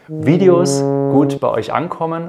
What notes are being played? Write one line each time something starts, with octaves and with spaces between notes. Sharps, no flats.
D#3
C#3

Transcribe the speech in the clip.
Videos gut bei euch ankommen.